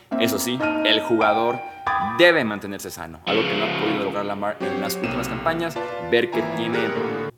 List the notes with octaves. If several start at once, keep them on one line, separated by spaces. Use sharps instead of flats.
A#3 C4 E5
D#4 D#5 A5 F6 D#7
G5 D7
G5 B5 D6 D#6 G#6 A6
C#3 F3
F#3 C4 G4 C5 C#5
B1 C3 A#3 D#7 E7
F4 B4 D5 A5
G#1 E3 A#3 E4 G#5 A#5
A#2 G4 G#4 A#4 F#6 C#7
A2 D3 A#3